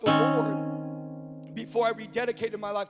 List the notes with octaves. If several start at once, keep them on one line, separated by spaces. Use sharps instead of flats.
D#3 C4 C#4